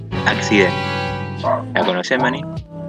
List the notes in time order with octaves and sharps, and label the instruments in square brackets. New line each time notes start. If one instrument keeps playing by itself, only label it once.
[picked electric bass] G2 C#3 F#3 [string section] C#4 G4 B4